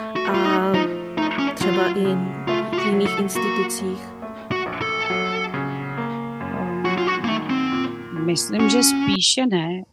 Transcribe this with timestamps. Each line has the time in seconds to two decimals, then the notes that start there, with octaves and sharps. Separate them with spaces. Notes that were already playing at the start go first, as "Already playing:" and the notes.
Already playing: A3
0.16 F#4
0.30 A3 F4
0.45 D#4
0.74 F3 D#4
1.17 A3 D#4
1.39 C#4
1.61 F#3 F4
2.05 C#3
2.48 A3 F4
2.73 F4
2.78 F#4
2.92 F#3
3.07 A4
3.36 A#3 F#4
3.79 F#2
4.22 A3
4.52 F#4
4.66 A#1
4.82 A4
5.10 F#3
5.54 C#3
5.97 A#3
6.41 F#2
6.85 F#3 F#4
6.98 F4
7.07 F#4
7.24 A#3
7.28 D#3 A3
7.50 C4
7.72 A#2
8.16 A#2
8.59 C#4 F#4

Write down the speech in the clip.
a třeba i v jiných institucích? Um, Myslím, že spíše ne.